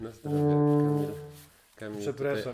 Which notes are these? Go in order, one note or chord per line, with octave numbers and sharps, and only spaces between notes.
D3